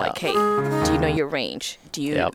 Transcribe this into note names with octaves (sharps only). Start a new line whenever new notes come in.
G4
G#3 G#4
C#3
F4
D#4
D#2